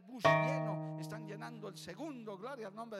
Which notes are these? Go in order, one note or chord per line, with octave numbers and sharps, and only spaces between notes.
D#3 E5 C#6